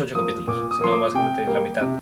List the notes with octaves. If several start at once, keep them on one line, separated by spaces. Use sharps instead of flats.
F3 A#3 D#6
A#2 D6
D#6
F3 A#3 C6
D6
C3 G5
G3 A#3
C3